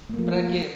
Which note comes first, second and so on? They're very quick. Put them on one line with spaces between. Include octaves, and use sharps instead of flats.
A3 A#3 F3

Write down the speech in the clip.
Para quê?